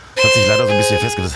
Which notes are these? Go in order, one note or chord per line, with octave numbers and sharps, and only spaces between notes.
C5 C6 E7
G#4